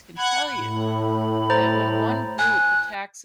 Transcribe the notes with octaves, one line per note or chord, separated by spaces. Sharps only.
F#5 B5 F#6 G#6
A2
C5 A#5 A6
G#5 F#6